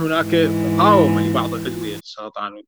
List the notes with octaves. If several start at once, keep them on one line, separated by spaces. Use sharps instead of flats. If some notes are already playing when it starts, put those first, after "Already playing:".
G#2 E3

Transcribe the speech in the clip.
هناك مقاومة لبعض الأدوية للسرطان؟